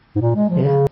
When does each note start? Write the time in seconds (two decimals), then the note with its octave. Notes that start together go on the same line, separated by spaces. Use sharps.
0.16 G#2
0.21 A#2
0.36 G#3
0.50 F3
0.63 C#3